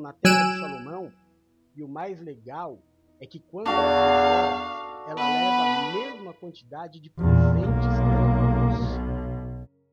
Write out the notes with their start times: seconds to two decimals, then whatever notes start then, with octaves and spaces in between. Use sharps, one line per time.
0.25 F#3 G#5 E6 F#6 D7 E7
3.65 E2 D4 F#4 A4 F5
5.17 B3 B4 B5
7.19 E2 A#2
7.65 B1 A#3
8.78 B1 B2